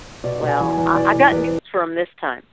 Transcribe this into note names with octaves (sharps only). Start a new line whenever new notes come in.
B2 D5
B2 G#5
E2
G#5
E2
B2 D5
B2
E2 B4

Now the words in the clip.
Well, I, I got news for them this time.